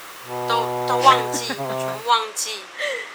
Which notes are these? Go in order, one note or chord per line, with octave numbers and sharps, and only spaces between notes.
B2
C#3
C3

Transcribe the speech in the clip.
都都忘记，全部忘记，